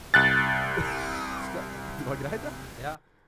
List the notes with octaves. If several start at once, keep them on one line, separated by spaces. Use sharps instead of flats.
C2 F#6 A6